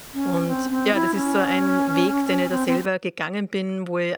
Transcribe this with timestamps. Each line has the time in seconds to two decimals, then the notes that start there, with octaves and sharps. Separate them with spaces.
0.14 C#4
0.48 C4
0.71 C4
0.94 E4
1.15 C#4
2.51 C4
2.68 C4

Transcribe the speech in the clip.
und ja, das ist so ein Weg, den ich da selber gegangen bin, wo ich